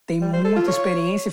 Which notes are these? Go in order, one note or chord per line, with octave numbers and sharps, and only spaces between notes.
G3
C5
A4
F4
C#5